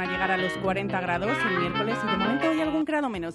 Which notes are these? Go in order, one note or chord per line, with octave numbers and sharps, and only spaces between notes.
C#4 F#4
D#3
D#3
C2
C2
C3
C3
C3 D#4
C4 E4
F#4
C#2 G#4
C#2 A4
G#3 C5
D#2 A4
A4
C#3 C5
C4 C#5
E3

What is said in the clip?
a llegar a los 40 grados el miércoles y de momento hoy algún grado menos.